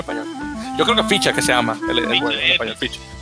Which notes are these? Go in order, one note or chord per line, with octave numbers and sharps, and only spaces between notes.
D4
E4
C4
D4
A3
C4
A3
C4
D4
E4
A3
C4
D4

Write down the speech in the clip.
español. Yo creo que ficha que se llama el, juego en español, ficha.